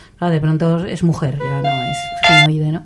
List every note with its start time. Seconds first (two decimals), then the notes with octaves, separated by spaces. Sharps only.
1.40 B4
1.65 F5
2.24 F5 A5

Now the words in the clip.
claro, de pronto es mujer, ya no es ginoide, ¿no?